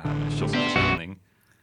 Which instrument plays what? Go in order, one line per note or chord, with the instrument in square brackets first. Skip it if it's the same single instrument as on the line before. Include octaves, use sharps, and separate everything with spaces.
[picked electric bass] A1 D3
[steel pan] A3 G4
[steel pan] B3 D4 E5 [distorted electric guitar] G4 C5
[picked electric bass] B1 F#2 [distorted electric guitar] E3 G#3 [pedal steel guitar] F#4 [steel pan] E5